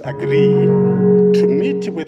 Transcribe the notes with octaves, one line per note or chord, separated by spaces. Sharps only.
C#3
G#3 B3
F#3
A#3 C#4 F#4 A#4
A#2
G#3 C#4 F#4